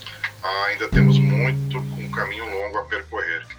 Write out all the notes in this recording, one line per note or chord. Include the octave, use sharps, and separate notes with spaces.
C#3 G3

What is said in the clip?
ainda temos muito um caminho longo a percorrer.